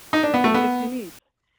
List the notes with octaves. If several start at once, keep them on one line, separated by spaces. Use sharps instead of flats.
D#4
D4
B3
A3
B3